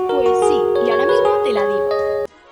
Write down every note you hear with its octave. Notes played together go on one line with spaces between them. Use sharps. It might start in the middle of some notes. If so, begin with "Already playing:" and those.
Already playing: F#4
A#4
F#4
G#4
C#5
C#5
B4
G#4
C#5
D#5